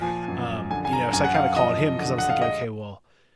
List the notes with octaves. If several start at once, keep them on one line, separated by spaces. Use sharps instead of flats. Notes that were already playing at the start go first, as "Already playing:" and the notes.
Already playing: A#2 F3 G#5
F#2
D3 G#5
G#5
A#5
F#2 G#5
F#5
F5
F3 D#5
D3
F#5
F5
G#3 D#5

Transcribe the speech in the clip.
Right. Um, you know, so I kind of called him cause I was thinking, okay, well,